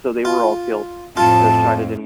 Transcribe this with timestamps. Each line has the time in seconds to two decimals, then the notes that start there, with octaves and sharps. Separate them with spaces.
0.25 F4
1.17 F2 A2 F4 A5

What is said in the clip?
so they were all killed because China didn't